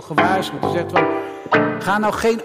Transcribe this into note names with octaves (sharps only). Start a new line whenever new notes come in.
D2 G#2 F4 F#5 G5
G1
D4 E4 G4 A#4 B4
A#1 D3 A3 D#5 F#5 A#5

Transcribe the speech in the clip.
gewaarschuwd. Hij zegt van, ga nou geen